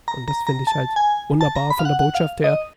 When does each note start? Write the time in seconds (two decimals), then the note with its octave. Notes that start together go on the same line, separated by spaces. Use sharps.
0.08 A#5
0.28 A#5
0.47 A#5
0.67 A5
0.96 G#5
1.41 A5
1.55 A#5
1.70 B5
1.79 F5
1.85 F#5
1.99 F#5
2.15 F5
2.44 D#5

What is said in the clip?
Und das finde ich halt wunderbar von der Botschaft her.